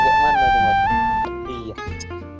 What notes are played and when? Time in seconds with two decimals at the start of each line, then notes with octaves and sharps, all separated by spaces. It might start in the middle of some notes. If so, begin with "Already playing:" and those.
Already playing: A5
0.35 G5
0.87 A5